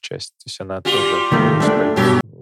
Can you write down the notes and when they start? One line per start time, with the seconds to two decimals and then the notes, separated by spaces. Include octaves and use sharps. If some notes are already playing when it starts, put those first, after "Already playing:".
0.85 G3 F4 G4
1.32 D#3 A3 A#3
1.60 A3 D4
1.96 G2 B2 F#3 G4